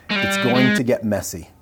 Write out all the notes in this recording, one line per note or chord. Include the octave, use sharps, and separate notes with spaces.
G#3
G3
G#3